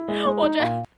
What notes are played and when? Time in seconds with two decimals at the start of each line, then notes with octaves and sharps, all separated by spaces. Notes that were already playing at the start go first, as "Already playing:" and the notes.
Already playing: E4
0.08 G#3
0.25 G#3
0.42 D#4
0.59 A#2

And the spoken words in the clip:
我觉得